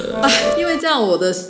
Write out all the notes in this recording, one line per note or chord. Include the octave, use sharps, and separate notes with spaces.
A3
D5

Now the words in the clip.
啊，因为这样我的